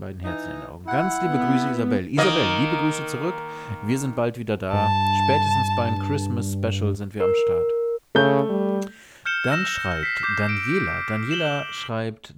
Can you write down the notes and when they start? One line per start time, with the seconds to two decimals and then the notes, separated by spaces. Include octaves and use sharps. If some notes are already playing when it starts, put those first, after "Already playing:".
0.25 E3 D#4
0.87 E4 F#5
1.25 B3
2.17 D#3 A#3 D#5
4.73 G2 A5
7.20 A#4
8.15 C#3 A3 G6
8.49 G3
9.25 F6 G6 C#7 E7 G7
9.50 E6 A#6 E7
10.03 B6 C7
10.23 D6 G6 C7
10.49 D7
11.31 E7 F#7 G7